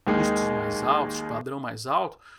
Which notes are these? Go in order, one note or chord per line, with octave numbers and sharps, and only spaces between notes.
D#2 D#3 G#3 D#4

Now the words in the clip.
custos mais altos, padrão mais alto,